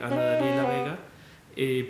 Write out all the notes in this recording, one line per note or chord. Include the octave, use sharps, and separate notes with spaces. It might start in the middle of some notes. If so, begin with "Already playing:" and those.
C#4
D#4
C#4
B3